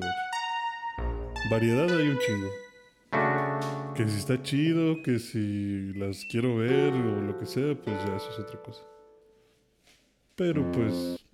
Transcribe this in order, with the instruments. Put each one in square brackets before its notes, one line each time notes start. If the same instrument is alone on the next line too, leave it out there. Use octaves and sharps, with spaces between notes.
[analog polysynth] F#5
A#5
A#1
A5
B4
B6
[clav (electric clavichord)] C#3 A3 D4 F#4
[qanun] F3 F#4 G4 A4
A4 B4 D5
[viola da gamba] F2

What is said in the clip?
ver. Variedad hay un chingo. Que si está chido, que si las quiero ver o lo que sea, pues ya eso es otra cosa. Pero pues